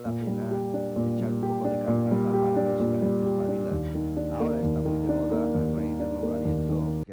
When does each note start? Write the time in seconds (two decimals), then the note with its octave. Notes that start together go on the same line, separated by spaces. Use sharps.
0.05 A#2
0.27 G3
0.51 G4
0.74 D4
0.96 A#2
1.19 G3
1.43 G4
1.64 D4
1.88 A#2
2.11 G3
2.34 G4
2.56 D4
2.80 A#2
3.02 G3
3.26 G4
3.48 D4
3.71 D#2
3.95 D#3
4.17 D4
4.40 A#3
4.63 D#2
4.85 D#3
5.09 D4
5.31 A#3
5.55 D#2
5.78 D#3
6.00 D4
6.23 A#3
6.45 D#2
6.69 D#3